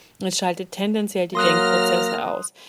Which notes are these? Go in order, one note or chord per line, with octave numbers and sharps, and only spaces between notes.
F#3 A#3 C6 D#6 F6 F#6 A#6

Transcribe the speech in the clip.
es schaltet tendenziell die Denkprozesse aus.